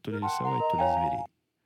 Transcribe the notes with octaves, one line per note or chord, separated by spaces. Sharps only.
A#4
F#5 G5 A5 C6
F#5 A#5
A#4 D#5
C#5 F5 G5 G#5
F5